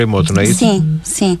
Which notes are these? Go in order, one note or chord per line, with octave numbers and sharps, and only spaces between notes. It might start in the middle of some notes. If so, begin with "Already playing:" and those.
D#3
F3
F#3
F3
D#3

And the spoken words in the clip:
Emoto, não é isso? Sim, sim.